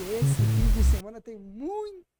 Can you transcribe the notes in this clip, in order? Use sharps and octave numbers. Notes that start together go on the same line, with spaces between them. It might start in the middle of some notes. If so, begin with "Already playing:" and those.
C#3
A2
F1
C2